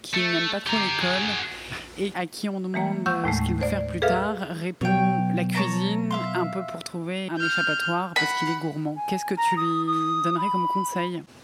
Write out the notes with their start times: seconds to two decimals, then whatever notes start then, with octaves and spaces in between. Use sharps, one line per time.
0.14 A3
0.66 G4 A#5
1.01 F#4 G#4
2.74 E3 G#3 A#3
3.06 F#5 C#6 E6 G6
3.24 D#2 A2 G#3 A3
3.61 C5 D5
4.02 G#4 A4 B4 E5 F5 F6
4.81 B2 F#3 C#5 G5
5.55 C#5 A5 A#5
6.11 E5 F5 C6
7.37 F6 G6
8.16 F#5 B5
8.96 G#5
9.37 A#5
9.57 D#6
9.86 D#6
10.38 B5